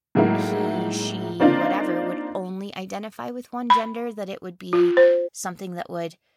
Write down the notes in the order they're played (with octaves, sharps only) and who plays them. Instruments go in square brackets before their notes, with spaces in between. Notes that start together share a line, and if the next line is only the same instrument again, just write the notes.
[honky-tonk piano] A2 F#3 G#3 A#3 D#4 E4
A#3 C4 D4 D#4 F4
[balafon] B5
F4
C5